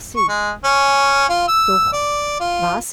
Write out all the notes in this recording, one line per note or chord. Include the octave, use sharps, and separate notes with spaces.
C#6
G#3
C#4
F4
E6
D5
F4